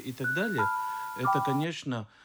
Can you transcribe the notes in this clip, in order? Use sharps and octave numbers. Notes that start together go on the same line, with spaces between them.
F#6
A5 B5 F6
G5 B5 D6 F6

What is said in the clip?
и так далее. Это, конечно,